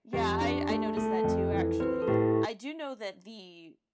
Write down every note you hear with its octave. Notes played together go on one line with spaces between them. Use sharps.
F2 G4
D4
A3
A3 A4
F2
E3
C4 B4
A4
A2 G4